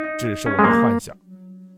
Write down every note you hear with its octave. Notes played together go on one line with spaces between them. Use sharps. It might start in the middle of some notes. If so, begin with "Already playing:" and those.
Already playing: D#4
C#4
G#3
A#3